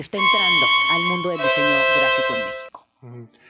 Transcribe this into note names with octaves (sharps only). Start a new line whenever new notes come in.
C6 C#6
C5 E5